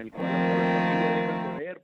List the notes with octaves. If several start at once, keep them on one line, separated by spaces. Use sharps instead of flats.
D#3 F3 A3 A#3 C4